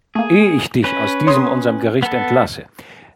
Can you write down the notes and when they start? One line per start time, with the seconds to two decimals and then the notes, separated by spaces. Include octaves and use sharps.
0.15 A3 A#3 G#4
0.84 C#4 B4
1.27 C#5 C6 D#6
2.03 B3 A4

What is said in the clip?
ehe ich dich aus diesem unserem Gericht entlasse,